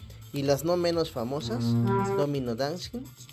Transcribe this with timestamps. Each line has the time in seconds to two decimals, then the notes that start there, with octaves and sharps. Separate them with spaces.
1.42 A#2
1.87 G3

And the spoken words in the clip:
y las no menos famosas Domino Dancing,